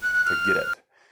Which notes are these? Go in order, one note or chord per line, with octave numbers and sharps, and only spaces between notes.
F#6
F#6
F6